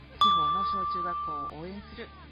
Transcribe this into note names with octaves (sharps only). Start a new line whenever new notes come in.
D6